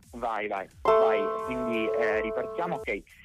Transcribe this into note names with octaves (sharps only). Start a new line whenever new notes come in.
A3 C6